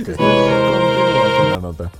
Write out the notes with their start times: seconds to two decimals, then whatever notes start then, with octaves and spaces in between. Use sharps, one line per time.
0.18 C3 E3 G#3 B4 C#5
0.48 A#4 C5
1.38 D#3